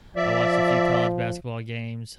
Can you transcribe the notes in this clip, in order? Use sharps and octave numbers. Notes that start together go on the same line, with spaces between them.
F3 D5 E5